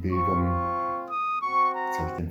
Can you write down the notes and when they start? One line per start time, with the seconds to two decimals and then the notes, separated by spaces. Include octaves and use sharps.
0.11 C4 F4 C#6
0.44 C#6
1.10 D#6
1.42 C4 F#4 C#6
1.74 A#5